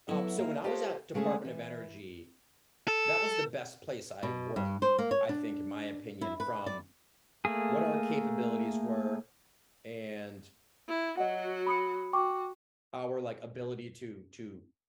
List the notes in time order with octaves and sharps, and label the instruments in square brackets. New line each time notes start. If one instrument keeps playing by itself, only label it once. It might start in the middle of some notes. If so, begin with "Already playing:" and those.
[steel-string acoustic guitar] F#3 B3 E4 A4
A#3
F4 G4 A4 C5 C#5 D#5
C#3 G#3 A3 C#4 G#4
E3
[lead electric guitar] A4
[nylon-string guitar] B2
G2
C5
A#3
C#5
D4
E4
B4
D5
[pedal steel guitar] A3 A#3 G#4
[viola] E4
[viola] F#3 F#4 [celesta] D#5 F#5
[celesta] B5 D#6 C#7
[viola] F#4 [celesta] G5 C#6 D6